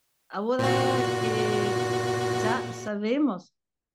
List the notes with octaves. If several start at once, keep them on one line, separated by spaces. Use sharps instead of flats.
A#2 F#4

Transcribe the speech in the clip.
Ahora que ya sabemos,